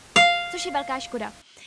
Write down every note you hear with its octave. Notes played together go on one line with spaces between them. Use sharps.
F5